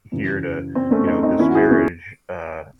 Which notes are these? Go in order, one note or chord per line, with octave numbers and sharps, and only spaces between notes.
F#2 C#3 E3
C4
A3 C#4
C4 D#4
C4 D#4
D#2 D#3 C#4 E4
F#4
E4 G#4
C#4 E4